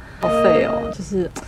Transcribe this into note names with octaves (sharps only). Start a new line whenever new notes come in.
A#3 D#5